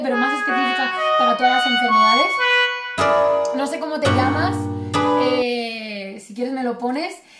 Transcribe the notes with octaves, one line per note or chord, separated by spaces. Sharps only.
G#4
F#4
D#5
F#5
C#6
B4
E4 G#4 A#4 D5
G2 A#2 F#4 G4 F#5
D4 G#4 B4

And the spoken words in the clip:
Pero más específica para todas las enfermedades. No sé cómo te llamas, eh, si quieres me lo pones.